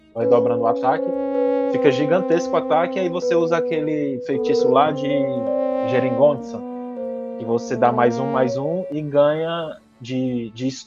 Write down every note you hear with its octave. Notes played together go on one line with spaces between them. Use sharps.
C#4 B4
C5
B4
C4 B4
B3 B4
B3 A4
A#4
B4
C4 C5
C#5
D5
A#3
B3
A#3 C5
A3
A#3
C#5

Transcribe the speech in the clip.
Vai dobrando o ataque. Fica gigantesco o ataque, aí você usa aquele feitiço lá de Geringonson. Que você dá mais um, mais um e ganha de, de,